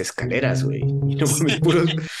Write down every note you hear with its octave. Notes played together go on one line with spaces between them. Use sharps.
B2
C3
C#3
C#3
C#3
D3
D#3
D#3
E3